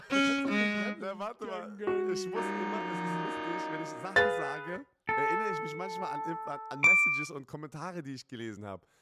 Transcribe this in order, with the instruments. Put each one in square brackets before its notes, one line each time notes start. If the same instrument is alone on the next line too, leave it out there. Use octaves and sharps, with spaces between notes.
[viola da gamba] C#4
G#3
[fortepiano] F#4
[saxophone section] F#2 A#2 D#4
[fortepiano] G#4 B4 F5 [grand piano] A6
[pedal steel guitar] A4
D6